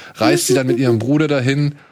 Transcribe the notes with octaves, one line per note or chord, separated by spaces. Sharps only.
D#4
F4
F#4
F4
F4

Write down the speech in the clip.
reist sie dann mit ihrem Bruder dahin